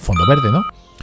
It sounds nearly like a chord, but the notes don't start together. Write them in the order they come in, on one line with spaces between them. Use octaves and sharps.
D7 D#6 F#7 E6